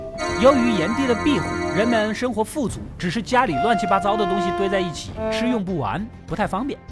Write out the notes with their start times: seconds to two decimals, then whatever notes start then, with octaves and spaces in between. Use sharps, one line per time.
0.17 F2 D#4 F4 B6 C#7
3.52 F5
4.06 F4
5.18 A3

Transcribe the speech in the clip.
由于炎帝的庇护，人们生活富足，只是家里乱七八糟的东西堆在一起，吃用不完，不太方便。